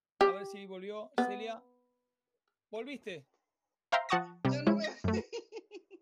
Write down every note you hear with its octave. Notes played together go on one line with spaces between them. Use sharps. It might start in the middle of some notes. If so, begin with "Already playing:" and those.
G4
B3
C5 E5 F5 G5 A#5 C6
F3 F#5 A5 C#6 D#6 A#6
C3 G3
F3 G#3 C#4 E4
A#6
F#2 A3